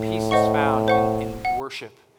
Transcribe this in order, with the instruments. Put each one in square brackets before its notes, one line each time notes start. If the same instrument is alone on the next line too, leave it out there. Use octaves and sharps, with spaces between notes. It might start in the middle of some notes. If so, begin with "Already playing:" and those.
Already playing: [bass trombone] A2
[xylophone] C5 D#5 F#5 C#6
C5 F#5 C#6
F#5